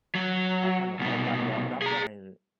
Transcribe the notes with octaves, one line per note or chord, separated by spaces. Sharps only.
F#3
C2 B2
G#4 A#5